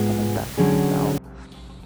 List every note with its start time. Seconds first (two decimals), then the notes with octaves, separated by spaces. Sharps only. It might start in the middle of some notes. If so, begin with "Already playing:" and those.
Already playing: G#2 G#3 B3 F4 G#4
0.57 D3 F#3 C#4 G#4